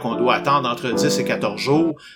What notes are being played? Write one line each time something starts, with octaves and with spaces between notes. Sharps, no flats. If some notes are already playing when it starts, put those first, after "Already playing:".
F3 A3 D4 F4
E3 G3 B3 D4 F4
F#3 A3 C4